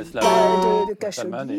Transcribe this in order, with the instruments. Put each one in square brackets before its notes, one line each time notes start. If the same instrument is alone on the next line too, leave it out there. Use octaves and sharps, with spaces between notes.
[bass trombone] F#3 [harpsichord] E4 F#4 G4 [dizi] A#5